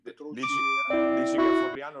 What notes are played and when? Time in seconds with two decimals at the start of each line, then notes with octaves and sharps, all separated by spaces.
0.43 D6
0.90 C4 E4 D5
1.38 E4 F#4